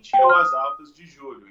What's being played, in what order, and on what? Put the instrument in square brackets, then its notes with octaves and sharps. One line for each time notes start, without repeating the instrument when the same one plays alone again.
[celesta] G5
C5
C6
F6
D#6